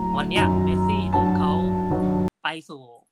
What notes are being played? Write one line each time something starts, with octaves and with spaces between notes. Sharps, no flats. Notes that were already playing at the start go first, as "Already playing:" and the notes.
Already playing: A2 F#3 A#5
F#2 D#3 F#3 A#5
G2 F#3 A5
G2 D#3 F#3